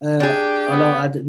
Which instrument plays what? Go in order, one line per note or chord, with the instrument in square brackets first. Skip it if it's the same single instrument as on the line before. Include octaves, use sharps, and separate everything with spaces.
[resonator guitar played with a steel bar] D4 G#4 [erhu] G4
[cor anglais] B3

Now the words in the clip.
حالا